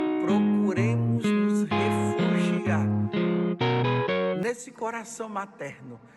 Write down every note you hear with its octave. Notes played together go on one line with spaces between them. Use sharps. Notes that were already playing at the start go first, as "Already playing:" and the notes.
Already playing: D#4 F#4
G#3
A#2
G#3
G#2 F4 G#4
F3 G#3
G#2
F3 G#3
B2 F#4 A#4
G#4 B4
F#3 A#4 C#5